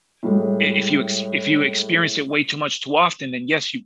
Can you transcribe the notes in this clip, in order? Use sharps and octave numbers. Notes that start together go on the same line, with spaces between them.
A2 G3 G#3